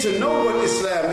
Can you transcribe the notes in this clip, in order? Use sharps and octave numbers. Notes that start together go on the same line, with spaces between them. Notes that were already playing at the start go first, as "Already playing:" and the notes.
Already playing: C5
A#2
A#4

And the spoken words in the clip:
to know what Islam